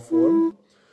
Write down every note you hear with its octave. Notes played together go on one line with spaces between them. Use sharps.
E4